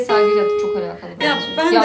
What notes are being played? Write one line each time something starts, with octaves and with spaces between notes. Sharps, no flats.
G#4
A#4